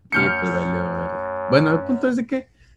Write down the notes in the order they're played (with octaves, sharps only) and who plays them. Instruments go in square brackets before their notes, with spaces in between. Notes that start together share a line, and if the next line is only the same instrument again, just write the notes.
[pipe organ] F#2 [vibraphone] A3 C#5 [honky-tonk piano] F6 G6 C#7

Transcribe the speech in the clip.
Y no, pues valió ver. Bueno, el punto es de que